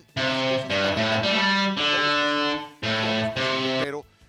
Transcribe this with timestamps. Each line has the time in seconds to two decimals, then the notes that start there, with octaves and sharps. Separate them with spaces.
0.17 C3
0.70 G2
0.97 A2
1.23 G3
1.30 A3
1.37 G3
1.77 D3
2.83 A2
3.36 C3